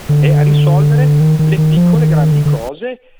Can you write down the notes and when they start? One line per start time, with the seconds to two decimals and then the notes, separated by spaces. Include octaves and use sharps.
0.09 D3
1.20 D#3
1.39 D#3
1.58 D#3
1.77 F3
1.95 D#3
2.32 D3
2.45 D3